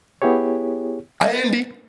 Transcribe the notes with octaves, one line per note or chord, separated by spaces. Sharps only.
B3 E4 G4 G#4 C#5